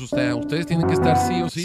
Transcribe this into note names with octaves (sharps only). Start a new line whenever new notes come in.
D4
E3
F#2
B3